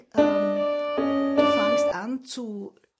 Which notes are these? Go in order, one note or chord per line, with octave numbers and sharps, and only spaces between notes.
D4 D#5
D5
C#4 D#5
D4 D5